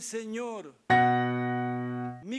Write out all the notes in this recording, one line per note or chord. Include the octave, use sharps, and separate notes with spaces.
B2 F#5 A#6